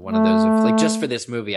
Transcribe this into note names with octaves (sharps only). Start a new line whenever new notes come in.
A3